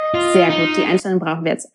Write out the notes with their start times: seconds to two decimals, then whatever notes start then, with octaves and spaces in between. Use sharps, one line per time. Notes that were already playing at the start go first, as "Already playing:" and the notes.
Already playing: D#5
0.14 F4
0.50 D#4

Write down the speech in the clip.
Sehr gut, die Einstellung brauchen wir jetzt.